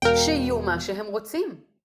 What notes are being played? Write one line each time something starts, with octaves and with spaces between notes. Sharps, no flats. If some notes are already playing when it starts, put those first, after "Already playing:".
E1 A#4 F5 G5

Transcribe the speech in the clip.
שיהיו מה שהם רוצים.